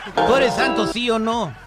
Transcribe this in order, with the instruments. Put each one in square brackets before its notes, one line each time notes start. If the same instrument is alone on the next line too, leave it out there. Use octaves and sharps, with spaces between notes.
[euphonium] G3 [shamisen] F4 G#4 A#4 [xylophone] C5
[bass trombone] E4 [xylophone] G4 E6 F7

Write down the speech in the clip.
¿Tú eres santo, sí o no?